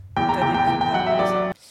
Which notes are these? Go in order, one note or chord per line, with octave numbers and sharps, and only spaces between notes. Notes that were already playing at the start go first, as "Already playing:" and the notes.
E2 G5
A#5
E2 G5
G5
E2 G5
G5
F#3 F#5
E5
F#3 D5